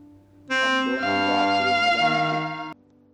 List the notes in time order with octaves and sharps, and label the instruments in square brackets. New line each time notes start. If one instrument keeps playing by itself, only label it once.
[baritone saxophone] C4
[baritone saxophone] G2 [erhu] F5
[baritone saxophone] D#3